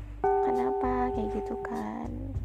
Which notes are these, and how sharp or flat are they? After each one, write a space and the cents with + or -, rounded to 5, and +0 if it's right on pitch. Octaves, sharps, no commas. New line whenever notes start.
G4 +25 F#5 +30 A5 +0